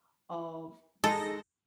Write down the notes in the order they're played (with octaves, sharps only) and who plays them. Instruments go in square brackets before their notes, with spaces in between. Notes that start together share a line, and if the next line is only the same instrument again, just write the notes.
[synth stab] G#3 D#4 A#6 [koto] A4